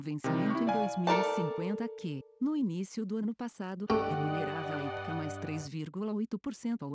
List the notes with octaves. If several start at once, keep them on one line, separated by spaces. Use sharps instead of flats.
C3 D#3 G3
E4 C#6
D5 F5 G#5
A4 A#4 D5 A5
G2 A3 G4 D5 D#5 F#5